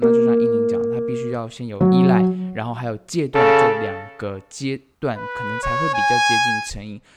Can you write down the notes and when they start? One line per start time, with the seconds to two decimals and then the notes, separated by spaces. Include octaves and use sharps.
0.02 A#3
1.81 F#3
3.35 C#3 A4
5.16 B4
5.63 C#5
5.94 G#5